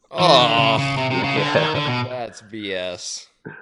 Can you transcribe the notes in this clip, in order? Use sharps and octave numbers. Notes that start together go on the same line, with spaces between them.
E3
D3
C#3
C#3
C3
C3
C#3
D3
D#3
D3
B2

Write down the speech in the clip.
Oh, Yeah, that's BS.